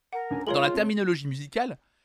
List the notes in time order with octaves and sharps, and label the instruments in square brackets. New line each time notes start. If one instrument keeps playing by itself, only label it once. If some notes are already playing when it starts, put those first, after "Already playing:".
[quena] A#4 [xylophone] F#5
[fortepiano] C#2 D3 G#5
[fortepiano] G#3 G#4 A#4 [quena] F4 [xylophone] C#5 C6 F#7
[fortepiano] C3 A3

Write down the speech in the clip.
Dans la terminologie musicale,